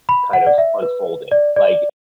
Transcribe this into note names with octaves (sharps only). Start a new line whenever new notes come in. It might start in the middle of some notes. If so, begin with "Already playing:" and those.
B5
F#5
D5
E5
B4
D5
D5